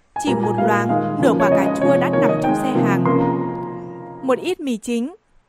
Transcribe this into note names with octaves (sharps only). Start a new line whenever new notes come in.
G#5
A#2 G3 A#3 A#5
G#5
A#2 G3 A#3 F5
D#3 G#3 F5
C#3 F3 A#3
C#5
C#3 G#3 D#5
D#5
C3 F3 G#3 C#5
D#3 A#3 C#5
D#5
D#3 G#3 G5
C3 F3 A#3
C#3 F3 A#3 C6
A#5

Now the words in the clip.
chỉ một loáng, nửa quả cà chua đã nằm trong xe hàng. Một ít mì chính.